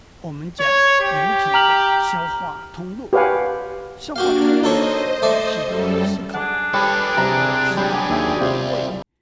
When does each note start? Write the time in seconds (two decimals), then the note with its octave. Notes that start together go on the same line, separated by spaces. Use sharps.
0.60 C#5
1.01 G4
1.54 A#5 F6 F#7
3.13 G4 B4 C#5 F5 F#5 G#5
4.16 A#3 D4 F#4 G4 F5
4.63 D#4 A4 C5 C#5 D#5
5.22 A3 D5
5.63 F#2 G3 A4
6.34 D4 G#4 F#5
6.74 G3 A4 B4 C#5
7.17 C3 G3 C4 A#5
7.77 F#3 G3 D4 G4 G#4
8.10 D#2 E5
8.41 C2 C3 F4